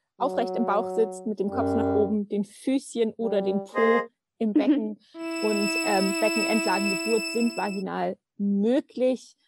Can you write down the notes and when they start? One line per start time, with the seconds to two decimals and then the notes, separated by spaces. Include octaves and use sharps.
0.21 F#3
1.47 F#2 G3
3.22 G3
3.75 A#3 G#4 C5 D#5
5.18 E4 E7